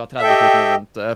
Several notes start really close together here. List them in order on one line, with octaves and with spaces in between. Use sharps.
E5 A4 G5 D#5 G4